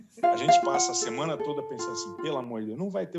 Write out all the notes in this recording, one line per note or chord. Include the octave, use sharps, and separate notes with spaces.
F4 F5
F5
F4
F#5
A4
A4
F4
F4